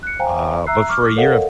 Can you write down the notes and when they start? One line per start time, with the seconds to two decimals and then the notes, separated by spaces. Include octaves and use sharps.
0.03 F#6 C#7
0.19 C5 F5 G5 G#5 A#5
0.67 E5 A#5 E6 F#6 C7
0.89 C#6 D6 F6
1.16 A4 A#4 C#5 D#5 F5 F#5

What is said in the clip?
uh, but for a year of